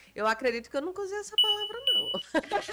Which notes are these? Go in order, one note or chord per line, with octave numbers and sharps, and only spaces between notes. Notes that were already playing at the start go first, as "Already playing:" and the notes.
F#7
F#7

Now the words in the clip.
Eu acredito que eu nunca usei essa palavra, não.